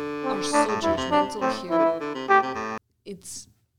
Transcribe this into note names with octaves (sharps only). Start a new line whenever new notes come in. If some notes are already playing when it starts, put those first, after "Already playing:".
Already playing: D3
C4
A2 D4
A2
G2 E4
C3
C3 D4
A2 C4
E3 E4
D3
E3
D3
C3
A2 G4
C3
A2